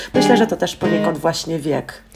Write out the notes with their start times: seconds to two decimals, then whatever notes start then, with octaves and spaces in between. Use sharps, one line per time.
0.14 D#3 G3 D4 G#4 C5
0.82 D#3 G#3 D#4